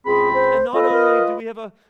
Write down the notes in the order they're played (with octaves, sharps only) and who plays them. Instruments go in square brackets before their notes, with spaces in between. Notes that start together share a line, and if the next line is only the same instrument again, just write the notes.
[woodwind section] C#2 C4 B5 [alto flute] G#4
[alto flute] C5
[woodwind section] F4 B4 D#5 [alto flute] A4
[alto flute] A#4